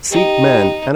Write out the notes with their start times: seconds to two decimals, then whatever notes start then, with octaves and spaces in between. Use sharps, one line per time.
0.12 D#4 G4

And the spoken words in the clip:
Sikh men and